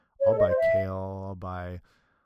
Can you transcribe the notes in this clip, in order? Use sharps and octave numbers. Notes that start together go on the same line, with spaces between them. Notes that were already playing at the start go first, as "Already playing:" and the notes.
C#5
A4
D#5
C5
E5